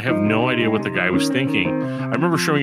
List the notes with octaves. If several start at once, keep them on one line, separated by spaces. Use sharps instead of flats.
F3 D#4
C3
C3
G#3
C3
F3
D#3 C#4
C4
D#3
D#3 C4
C3
C3
F3
F3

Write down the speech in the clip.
have no idea what the guy was thinking. I remember showing